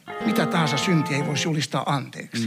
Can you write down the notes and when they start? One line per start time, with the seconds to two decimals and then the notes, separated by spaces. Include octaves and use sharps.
0.08 F4 G#4 D#5
0.21 A#3 C4
0.55 F4 A4 D#5
0.82 F3 A5
1.21 C4 G#4